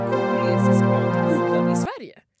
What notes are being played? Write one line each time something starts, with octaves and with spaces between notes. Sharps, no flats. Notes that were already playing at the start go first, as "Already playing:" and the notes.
Already playing: A#2 G3
C5
A#2 F3